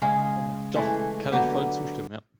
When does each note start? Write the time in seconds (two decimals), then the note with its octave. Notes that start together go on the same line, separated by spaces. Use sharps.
0.02 C#3 G#3 G#4
0.75 E3 G#3 A3
1.32 D3 F#3 B3 G4